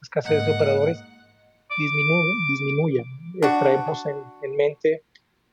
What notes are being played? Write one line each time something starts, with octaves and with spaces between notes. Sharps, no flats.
G#2 A#3 D#5 F#5
D6
D4 F#4